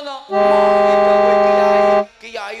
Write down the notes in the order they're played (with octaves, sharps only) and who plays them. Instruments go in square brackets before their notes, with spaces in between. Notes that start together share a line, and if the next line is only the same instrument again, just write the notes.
[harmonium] G#3 G4